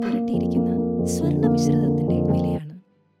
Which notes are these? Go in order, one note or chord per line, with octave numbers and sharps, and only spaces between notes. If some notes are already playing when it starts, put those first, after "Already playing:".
Already playing: A#3
A#3
F2
A#3
A#3
F2
D3
A#3
D3
A#3
F2
F2